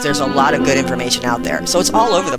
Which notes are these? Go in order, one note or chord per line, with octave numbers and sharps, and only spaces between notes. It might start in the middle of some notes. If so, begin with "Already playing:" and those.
Already playing: B3
G2
F#2
F2
E2
F2 C4
B3
F2 C4
E2
F2
G2
G#2 C#4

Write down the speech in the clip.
there's a lot of good information out there. So it's all over the